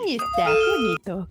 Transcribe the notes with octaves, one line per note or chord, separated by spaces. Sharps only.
D#6
F5
A4 F6 D#7 E7
F6 G7